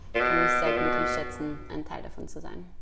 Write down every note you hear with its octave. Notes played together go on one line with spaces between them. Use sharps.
A#2
B2
A#2
B2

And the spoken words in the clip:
kann mich sehr glücklich schätzen, ein Teil davon zu sein.